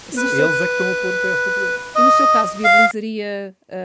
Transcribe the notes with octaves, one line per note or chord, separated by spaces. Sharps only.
B4
D#5
F5